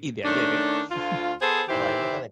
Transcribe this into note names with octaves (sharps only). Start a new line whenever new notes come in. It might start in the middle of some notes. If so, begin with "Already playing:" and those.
D#3 A3 C#4 D4
D2 F4
B3 G#4 A4 C5
D#3 E3 E4 G4 C5